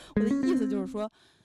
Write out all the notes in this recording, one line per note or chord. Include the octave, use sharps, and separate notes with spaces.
G#3
C#4
C4